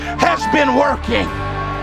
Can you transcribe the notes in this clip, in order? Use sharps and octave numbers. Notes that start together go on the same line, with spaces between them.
F5
C6
C#6
A5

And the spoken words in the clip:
has been working.